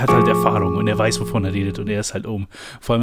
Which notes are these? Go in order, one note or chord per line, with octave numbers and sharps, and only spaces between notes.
A2 F3 G#4 C#6 D6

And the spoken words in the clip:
hat halt Erfahrung und er weiß, wovon er redet und er ist halt um. Vor allem